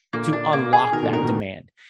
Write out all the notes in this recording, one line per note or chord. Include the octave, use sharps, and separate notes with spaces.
A#2 D3 A#3
D4
A#3
G#4
B2 D#3 A#4
A#2 D3
G#2 B2 A#4
B2 D#3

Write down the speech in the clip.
to unlock that demand?